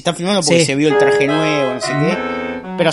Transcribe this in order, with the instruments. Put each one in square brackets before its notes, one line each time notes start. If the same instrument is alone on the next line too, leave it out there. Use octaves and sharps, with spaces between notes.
[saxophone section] G#2 D4 G#4
G#4 C5 E5
F4 F#4 D#5 E5
E2 C4 D#4 A4
F#3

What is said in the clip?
está filmando porque Sí. se vio el traje nuevo, no sé qué, pero